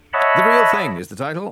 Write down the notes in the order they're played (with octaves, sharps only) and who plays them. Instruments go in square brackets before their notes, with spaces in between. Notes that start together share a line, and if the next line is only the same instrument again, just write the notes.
[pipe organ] C#5 D#5 E5 F#5 A5 B5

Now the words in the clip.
The Real Thing is the title.